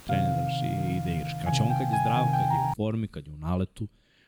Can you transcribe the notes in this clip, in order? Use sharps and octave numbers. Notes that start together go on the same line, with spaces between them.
C3 D#3 F5
C3 D#3
C3 D#3 G#5
G5
G#5
C3 D#3 G#5
G5
A#5